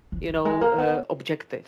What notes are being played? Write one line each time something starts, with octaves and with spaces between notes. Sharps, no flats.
F3
F#3
G#3
A#3
B3